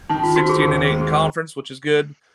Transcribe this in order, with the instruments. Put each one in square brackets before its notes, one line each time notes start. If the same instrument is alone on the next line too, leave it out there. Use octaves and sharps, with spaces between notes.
[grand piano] D#3 [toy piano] D#4
[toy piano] F4
[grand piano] C4 [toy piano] F#4
[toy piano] G#4
[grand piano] D#2 [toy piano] G#4
[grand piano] G#3